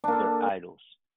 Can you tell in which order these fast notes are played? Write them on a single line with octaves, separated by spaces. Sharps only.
D4 A#3 A4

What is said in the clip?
their idols.